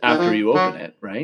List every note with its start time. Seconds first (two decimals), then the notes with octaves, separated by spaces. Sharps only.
0.07 D#3
0.18 F3
0.54 F#3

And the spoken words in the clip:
after you open it, right?